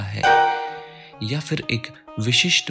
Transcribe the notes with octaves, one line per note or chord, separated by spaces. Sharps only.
A#4 D5 F#5 G5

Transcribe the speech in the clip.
है, या फिर एक विशिष्ट